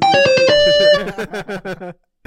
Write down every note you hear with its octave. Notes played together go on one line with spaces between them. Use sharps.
G5
C#5
C5
C5
D5